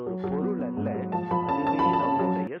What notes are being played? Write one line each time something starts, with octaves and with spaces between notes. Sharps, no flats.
F#3
F#3
B3
B3
G#2
F#3
F3 A5
F3 B5
C#4 A5
C#4 A5
B5
F3
A5
C#4
F#3